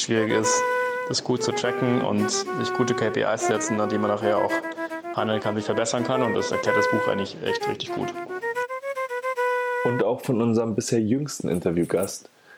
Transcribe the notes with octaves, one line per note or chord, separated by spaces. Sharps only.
C5
B4
B4
A4
G#4
G4
F#4
G4
F#4
F4
D#4
E4
F#4
F4
E4
E4
E4
E4
E4
F4
F#4
G4
E4
D#4
E4
E4
A4
A#4
B4
C5
B4
A#4
G#4
F4
F4
F4
F#4
A#4
B4
C5
C#5
C5
B4
C5
B4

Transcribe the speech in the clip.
schwierig ist, das gut zu tracken und sich gute KPIs setzen, an die man nachher auch handeln kann, sich verbessern kann. Und das erklärt das Buch eigentlich echt richtig gut. Und auch von unserem bisher jüngsten Interviewgast,